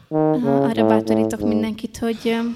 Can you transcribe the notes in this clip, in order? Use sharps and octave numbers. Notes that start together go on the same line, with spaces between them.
D#3
C#3
A2
A2
G#2